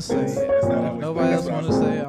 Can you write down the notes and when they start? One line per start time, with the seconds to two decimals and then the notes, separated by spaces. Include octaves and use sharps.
0.09 C#3 G#3 C4 A#4
0.36 C#5
0.49 C#5
0.63 A#2 F3 C4
1.16 F3 C4
1.68 A#2 G#3 C4